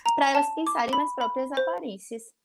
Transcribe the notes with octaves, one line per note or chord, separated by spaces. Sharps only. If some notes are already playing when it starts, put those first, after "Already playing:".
A#5
A5
D6
B5
B5
C5